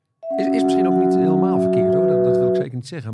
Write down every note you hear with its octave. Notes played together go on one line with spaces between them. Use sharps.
E5
C#4 F#5
F#4
F#4 F#5
F#3
F#4 F#5
F#3
F#3
F#3
F#4 E5
F#4
E5
F#4
B4
F#4
F#4
F#4
F#4